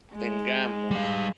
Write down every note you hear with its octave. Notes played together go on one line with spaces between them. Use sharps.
G#3
G3 F5